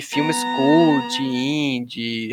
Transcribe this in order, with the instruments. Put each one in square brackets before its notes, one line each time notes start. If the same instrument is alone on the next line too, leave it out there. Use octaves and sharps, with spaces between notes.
[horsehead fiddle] B3 A#5